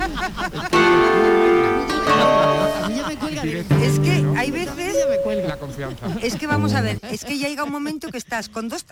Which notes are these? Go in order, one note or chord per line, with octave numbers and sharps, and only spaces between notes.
A3 B3 F4 G4 A4 F#5
G4
D3 A3 C#5 D#5 F#5
D3 G3
C#5
G#2